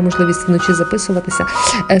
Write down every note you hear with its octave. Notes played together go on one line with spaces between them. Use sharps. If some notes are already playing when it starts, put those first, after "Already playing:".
Already playing: G#2 F#3
D#6 F#6
D#6 F#6
C#6 F6
B5 D#6